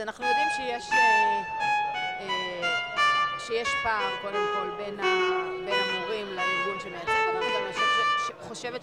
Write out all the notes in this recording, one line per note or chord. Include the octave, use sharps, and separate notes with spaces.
G#5
A5
G#5
F#5
B5
F5
D5
C#5
B4
G#4
F#4
B4
C#5
A4
B4
D5